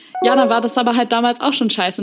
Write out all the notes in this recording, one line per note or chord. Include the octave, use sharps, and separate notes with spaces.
F#5
F#4
C#5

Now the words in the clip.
Ja, dann war das aber halt damals auch schon scheiße.